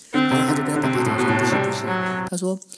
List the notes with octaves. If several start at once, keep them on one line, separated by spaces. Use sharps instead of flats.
D3 C4
C3
D3
D3
C3 C4
B2
A2
B2 B3
A2
B2
C3 G3
F#3